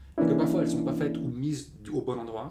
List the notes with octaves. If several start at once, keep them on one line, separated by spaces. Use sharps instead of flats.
E3 A#3 C#4 D4 E4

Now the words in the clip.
et que parfois elles sont pas faites ou mises au bon endroit.